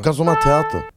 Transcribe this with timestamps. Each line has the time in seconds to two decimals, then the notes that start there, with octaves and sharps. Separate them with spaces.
0.27 A4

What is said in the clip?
Ganz normal Theater.